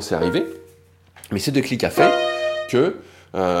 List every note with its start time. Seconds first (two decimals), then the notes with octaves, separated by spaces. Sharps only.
0.22 A#4
1.97 F4 B4 D#5 F5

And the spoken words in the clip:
c'est arrivé, mais ce déclic a fait que,